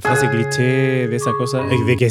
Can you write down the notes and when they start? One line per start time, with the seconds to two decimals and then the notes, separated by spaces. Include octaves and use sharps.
0.05 C#3 G#4 F#6
1.21 C#6 D6
1.59 G2 C#4